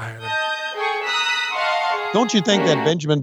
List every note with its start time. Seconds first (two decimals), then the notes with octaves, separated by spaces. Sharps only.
0.22 D#5 A5 D#6 G6
0.75 G#4 A4 G5 C#6
1.07 A#5 D#6 E6 F#6 B6
1.54 D#5 F5 F#5 A5 C6 C#6
1.95 G#4
2.50 A3 A#3 C#4 D4 F#4 G4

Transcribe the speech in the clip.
had him. Don't you think that Benjamin